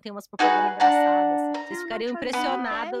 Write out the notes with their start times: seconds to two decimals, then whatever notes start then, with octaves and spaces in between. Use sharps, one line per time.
0.39 D#4 F#4 G#4 B4
0.80 D4 F#5 A5 A#5
1.54 A#5
2.33 B3